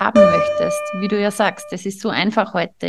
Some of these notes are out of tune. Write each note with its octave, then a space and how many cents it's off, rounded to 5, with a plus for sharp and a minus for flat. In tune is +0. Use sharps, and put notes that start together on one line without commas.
D5 +25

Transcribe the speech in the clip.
haben möchtest. Wie du ja sagst, das ist so einfach heute.